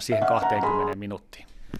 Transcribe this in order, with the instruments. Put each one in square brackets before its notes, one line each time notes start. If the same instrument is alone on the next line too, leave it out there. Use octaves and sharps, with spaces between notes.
[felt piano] E5
[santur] C#4 [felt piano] D#5 F#5
[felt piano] F#5 A#5
A#5
[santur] G#3 [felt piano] G#5 B5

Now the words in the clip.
siihen 20 minuuttiin.